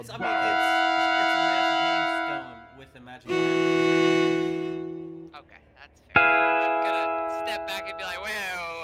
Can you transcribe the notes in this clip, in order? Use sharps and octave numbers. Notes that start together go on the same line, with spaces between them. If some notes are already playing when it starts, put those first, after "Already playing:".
E4 F5 F#5
E3 F#4
E4 G#4 B4 F5